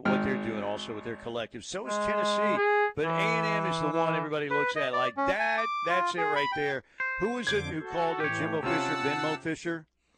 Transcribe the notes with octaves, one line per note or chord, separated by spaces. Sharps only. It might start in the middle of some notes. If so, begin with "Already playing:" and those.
G#1 G#2 G5 F6
G#3
G#4
E3
E3
B4
D#5
D5
C#4
G#5
D6
F4
G#4
B5
G5
C5
F2 D3 D6 G6 G#6
F#4 A4
A2 E3 G4 C#5
C3 C#4 F4 F#5 A5 E6